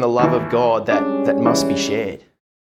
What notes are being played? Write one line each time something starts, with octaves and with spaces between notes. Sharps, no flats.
D#2 E3
G3 G#3 C#4 D4
E3